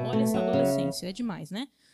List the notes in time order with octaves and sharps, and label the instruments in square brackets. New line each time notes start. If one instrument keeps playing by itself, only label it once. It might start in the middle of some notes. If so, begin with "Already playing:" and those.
Already playing: [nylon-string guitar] B2 [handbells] E5
[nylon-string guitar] A3
F#3
C#3